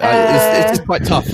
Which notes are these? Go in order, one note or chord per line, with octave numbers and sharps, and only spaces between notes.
C#3 A#4
A#4
C#3 B4
A#3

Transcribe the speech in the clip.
it's, it's quite tough.